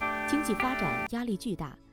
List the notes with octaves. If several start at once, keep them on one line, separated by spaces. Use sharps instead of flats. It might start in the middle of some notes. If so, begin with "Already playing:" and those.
Already playing: A3 D4 G4
A3 D4 G4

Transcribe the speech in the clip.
经济发展压力巨大，